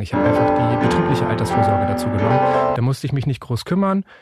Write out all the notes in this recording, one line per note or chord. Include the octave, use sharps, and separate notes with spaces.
G1 F2 D3 G3
A4 C5
G4 B4
A4
G4
F1 E2 C3 F3 A4
E1 E2 B2 G3 G4
E2 C3 G3 A4
G4 B4
A4 C5
C5 E5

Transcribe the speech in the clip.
Ich habe einfach die betriebliche Altersvorsorge dazu genommen. Da musste ich mich nicht groß kümmern.